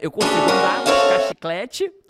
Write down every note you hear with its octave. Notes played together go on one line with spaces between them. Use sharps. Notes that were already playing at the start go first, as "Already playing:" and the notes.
D2 C#3 C#4 D4 A4 B4
C4 C#4 F#4 A#4
C4 D#4 A4 C#5 E5 F5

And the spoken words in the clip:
Eu consigo andar, mascar chiclete,